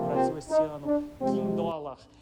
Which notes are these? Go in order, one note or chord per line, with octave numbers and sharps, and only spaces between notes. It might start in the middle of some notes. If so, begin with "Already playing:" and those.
Already playing: C3 F3 A#3
C4
D#4
D4
C3 F3 G#3 C4